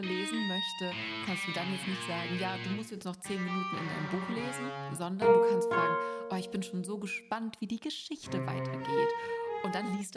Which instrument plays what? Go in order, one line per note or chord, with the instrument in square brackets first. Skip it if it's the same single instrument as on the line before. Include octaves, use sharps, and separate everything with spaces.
[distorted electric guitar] D#4
A#5
A2
G3
C#3
A#2
[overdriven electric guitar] G3
G4
F#3 G3
C#3 C#4
[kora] A#3
F4 C#5
[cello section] C3
A#4
G#4